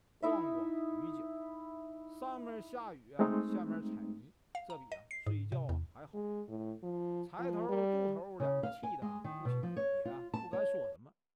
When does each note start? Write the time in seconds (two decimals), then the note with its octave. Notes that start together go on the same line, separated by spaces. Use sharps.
0.22 D#4 E4 E5
3.19 G#3 A3 C4 D#4
4.55 F5
4.70 A#5
4.92 D#5
5.11 C7
5.27 G#2
5.52 C3
5.69 E2
6.14 G#3
6.48 A2
6.83 F3
7.38 F3
7.68 G3
8.40 C#3
8.63 F5
8.83 G#5
9.02 G#3
9.24 D#3
9.45 B2
9.63 F3
9.77 C#5
10.05 F4
10.34 A5
10.53 C#5